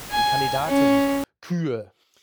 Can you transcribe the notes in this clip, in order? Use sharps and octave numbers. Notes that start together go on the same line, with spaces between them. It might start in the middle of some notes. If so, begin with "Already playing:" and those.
G#5
C#4